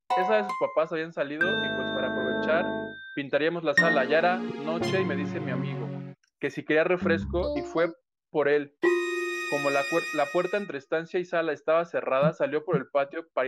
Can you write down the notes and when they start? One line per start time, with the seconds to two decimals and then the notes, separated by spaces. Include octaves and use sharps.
0.10 C5 F#5 A#5 B5
0.49 C6
1.41 G#1 A3 G6
3.77 F3 A#3 D4 F4 G#4 A#6
4.80 A2 C#3 F#3 F4 C6
7.02 G2
7.21 C#2
7.43 D4
7.56 F4
7.77 E4
8.83 F4 F#4 D#6 A#6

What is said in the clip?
Esa de sus papás habían salido y pues para aprovechar pintaríamos la sala. Ya era noche y me dice mi amigo que si quería refresco y fue por él. Como la, la, puerta entre estancia y sala estaba cerrada, salió por el patio para